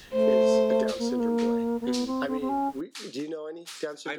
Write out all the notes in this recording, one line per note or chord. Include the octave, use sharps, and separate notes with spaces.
A3 C5
A#3
B3
A#3
A#3
B3
C4
C4
C4
C#4